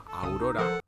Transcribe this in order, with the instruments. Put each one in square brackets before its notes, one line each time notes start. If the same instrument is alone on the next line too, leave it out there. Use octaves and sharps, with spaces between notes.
[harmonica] A4
[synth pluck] C2 C#3 D#6
[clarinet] D#4
[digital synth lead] F3 [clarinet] A4 [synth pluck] A#4 C5 [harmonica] F#5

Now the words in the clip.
Aurora,